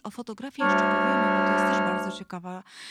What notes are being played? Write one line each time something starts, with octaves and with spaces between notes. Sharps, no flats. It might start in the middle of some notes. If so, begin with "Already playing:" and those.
D2 G3 D4 C#5 C#6 F6